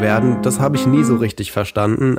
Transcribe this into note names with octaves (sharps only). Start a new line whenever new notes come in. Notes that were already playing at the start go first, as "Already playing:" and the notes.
Already playing: G#2 F4
G#3
G#2
G#2
G#2 C4
G#2 A#3